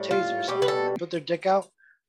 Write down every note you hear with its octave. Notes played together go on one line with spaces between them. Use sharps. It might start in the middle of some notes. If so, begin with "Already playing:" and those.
Already playing: A2 G3
F4
B2 G3 G4
B4
A4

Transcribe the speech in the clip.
taser or something. They put their dick out,